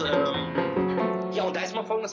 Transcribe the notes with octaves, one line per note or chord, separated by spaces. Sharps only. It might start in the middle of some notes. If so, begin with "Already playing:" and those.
Already playing: E2 F3
C#3 F3
E2
C#3 F3
C#3 F#3
F3 A3